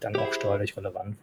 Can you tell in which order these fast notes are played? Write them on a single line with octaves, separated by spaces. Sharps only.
G4 E4 C5 G#4